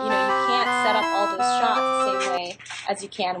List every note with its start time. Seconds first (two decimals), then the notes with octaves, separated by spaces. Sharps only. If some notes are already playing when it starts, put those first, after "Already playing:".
Already playing: C4
0.10 A5
0.28 G4 B5
0.65 B3 C6
1.01 E4 E6
1.39 B3 E6
1.75 C4 D6
1.99 E6
2.12 G4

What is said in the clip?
You know, you can't set up all those shots the same way as you can